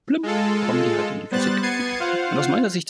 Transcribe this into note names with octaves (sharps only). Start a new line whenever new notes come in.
G#3 F4 A4
G3 B3 C5 F#6 A6
B3 G#6 A6 C7 C#7 D#7
F4 C5 F5 F#5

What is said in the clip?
blim, kommen die halt in die Physik. Und aus meiner Sicht